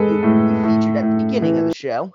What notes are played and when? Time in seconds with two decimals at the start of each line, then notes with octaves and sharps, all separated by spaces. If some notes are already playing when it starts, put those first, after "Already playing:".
Already playing: G#3 G#4 A4 B4
0.23 A2
0.64 A2
1.02 A2
1.42 E3